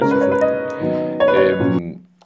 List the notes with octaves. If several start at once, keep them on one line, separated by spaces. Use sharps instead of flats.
C#3 G#3 C#4 A#4
B4
C#5
B4
D#5
D#3 F#3 B3
C#5
B4
C#5
A#2 F#3 C#4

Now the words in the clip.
Ikke? Selvfølgelig. Øhm,